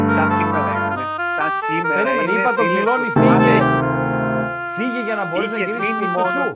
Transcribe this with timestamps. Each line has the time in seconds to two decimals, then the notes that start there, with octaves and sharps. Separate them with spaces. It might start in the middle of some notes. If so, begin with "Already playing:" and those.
Already playing: G2 D3 A3
0.08 A#4
0.30 A4
0.52 G4
0.75 F4
0.90 F4
0.97 D#4
1.18 F4
1.40 G4
1.62 A4
1.84 A#4
2.06 C5
2.28 A#4
2.57 C5
2.86 A#4
3.16 D2 C3 D#3 A4
3.39 A4
3.61 G4
3.82 F4
5.79 G4
6.02 G4
6.17 D#4
6.24 F4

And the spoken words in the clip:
Σαν σήμερα είναι, ναι. Σαν σήμερα Περίμενε, είναι. είπα τον φίλες, Κιλόνι το θυμάμαι, φύγε. έχει- Φύγε για να μπορείς να Είχες γυρίσεις μείνει σπίτι μόνος σου.